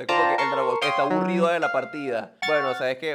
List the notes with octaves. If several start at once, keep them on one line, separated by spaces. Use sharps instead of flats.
F4 C5 D5 G5 A5 A#5
A#4 A5 C6 C#6
C#5 F5 G5 C6 D#6
F#3
F5
F#5 C#6 F6 A6